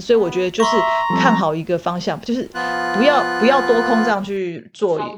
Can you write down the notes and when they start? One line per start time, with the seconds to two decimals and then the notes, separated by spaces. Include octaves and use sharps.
0.12 B3
0.60 E5 A#5 C6 C#6
1.10 F3 G3 C4 A4
2.55 F3 B3 F4 F#6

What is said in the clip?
所以我觉得就是看好一个方向，就是不要不要多空这样去做，